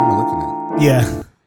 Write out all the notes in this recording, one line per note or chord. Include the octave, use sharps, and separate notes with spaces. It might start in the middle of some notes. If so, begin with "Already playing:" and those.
Already playing: E3 A3 D4 F4 G5 A#5
E3 A3 D4 F4